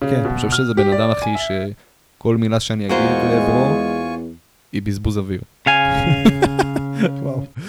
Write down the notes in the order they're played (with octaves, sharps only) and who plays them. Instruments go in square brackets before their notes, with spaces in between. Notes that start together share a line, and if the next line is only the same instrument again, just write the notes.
[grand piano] C#3
B2
F6
G4
D5
G#5
E5
[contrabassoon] E2 [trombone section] G#3 [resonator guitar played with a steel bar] A#3 F#4 C5 [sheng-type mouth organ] F4 G#5 C#6
[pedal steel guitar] C#3 F5 G#5